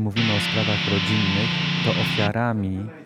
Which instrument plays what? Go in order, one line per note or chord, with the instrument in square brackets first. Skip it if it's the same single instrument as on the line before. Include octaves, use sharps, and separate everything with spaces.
[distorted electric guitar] F2 D3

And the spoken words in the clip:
mówimy o sprawach rodzinnych, to ofiarami